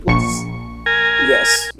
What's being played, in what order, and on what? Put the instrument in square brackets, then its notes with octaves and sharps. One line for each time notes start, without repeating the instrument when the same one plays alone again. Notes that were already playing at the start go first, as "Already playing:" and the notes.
[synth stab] A#1 C#6
[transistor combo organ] A#4 G#5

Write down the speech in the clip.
Let's. Yes,